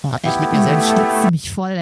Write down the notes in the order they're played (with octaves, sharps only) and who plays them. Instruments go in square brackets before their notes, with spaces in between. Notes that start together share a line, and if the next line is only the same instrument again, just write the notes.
[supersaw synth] A3 [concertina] B3 E4 G4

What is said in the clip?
oh, hat mich mit mir dann selbst schwitzt du mich voll.